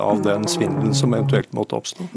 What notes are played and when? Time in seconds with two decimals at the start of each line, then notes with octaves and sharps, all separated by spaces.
0.10 D#3
0.25 E3
0.36 E3
0.46 F3
0.57 E3
0.67 D3
0.77 C#3
1.19 C#3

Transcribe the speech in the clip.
av den svindelen som eventuelt måtte oppstå.